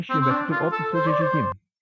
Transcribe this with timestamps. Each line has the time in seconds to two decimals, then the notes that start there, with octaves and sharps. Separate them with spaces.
0.10 C4
0.21 C4
0.30 D4
0.51 F4
0.72 A4
0.94 C5
1.07 D5
1.21 C5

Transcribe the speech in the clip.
și în versetul 18 citim